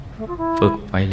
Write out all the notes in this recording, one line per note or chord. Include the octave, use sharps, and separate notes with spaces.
A3
F4
E4